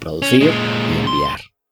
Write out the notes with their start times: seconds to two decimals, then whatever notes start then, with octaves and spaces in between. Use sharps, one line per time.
0.22 C#4
0.41 A#2 G#3
1.07 C6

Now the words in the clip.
producir y enviar.